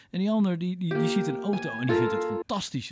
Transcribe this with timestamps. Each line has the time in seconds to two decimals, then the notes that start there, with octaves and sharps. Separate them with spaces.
0.91 A#3 G4
1.53 G#5
1.89 F4 A4 A#4 F5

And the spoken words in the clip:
En die ander, die, die, die ziet een auto en die vindt het fantastisch.